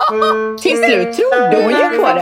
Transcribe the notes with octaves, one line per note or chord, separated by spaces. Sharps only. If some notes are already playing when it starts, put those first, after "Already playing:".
A3
A#3
B3
D#4
D4
A#3
C4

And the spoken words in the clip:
Till slut trodde hon ju på det.